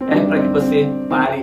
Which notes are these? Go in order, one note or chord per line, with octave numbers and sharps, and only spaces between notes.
C4
G2 D#3 G3 D4
C4
C4
D#3 C4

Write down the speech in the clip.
é para que você pare